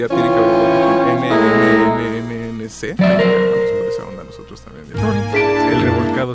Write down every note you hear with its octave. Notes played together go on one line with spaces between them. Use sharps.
E3 C#4 F4 G5
A2 G#3 E4 A#5
F#3 D5 E5
A#4 C5
G#2 A#3 D#4 G#5
A#3 D4 E4 G#4 A5 B6 D7
F#2 G#3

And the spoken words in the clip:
ya tienen que abreviarlo con NNNNNC. Aquí ya vamos por esa onda nosotros también. ya. Qué bonito. El revolcado